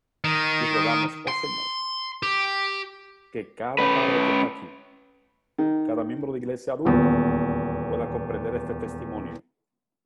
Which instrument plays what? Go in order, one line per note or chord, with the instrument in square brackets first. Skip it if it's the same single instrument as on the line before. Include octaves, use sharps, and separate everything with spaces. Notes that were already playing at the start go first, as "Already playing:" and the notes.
[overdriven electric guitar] D#3
C6
G4
[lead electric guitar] C#4 B4
[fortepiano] D#3
[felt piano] D#1 E2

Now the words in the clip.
y rogamos, oh Señor, que cada padre que está aquí, cada miembro de iglesia adulto, pueda comprender este testimonio,